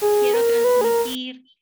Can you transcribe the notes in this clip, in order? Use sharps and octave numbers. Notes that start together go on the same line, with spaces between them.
G#4
A#4
B4
G#4
A#4